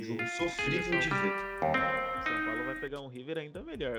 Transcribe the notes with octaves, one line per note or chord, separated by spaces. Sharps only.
F4
G#4
G4
G3
D#2
C4
D#4